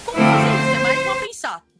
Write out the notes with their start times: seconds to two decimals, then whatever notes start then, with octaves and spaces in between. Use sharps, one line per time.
0.14 D3 F3 A3 C4 E4
0.47 C5